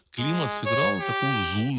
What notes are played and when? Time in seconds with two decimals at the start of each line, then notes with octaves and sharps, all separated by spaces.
0.19 G#3
0.66 C#5
1.00 G4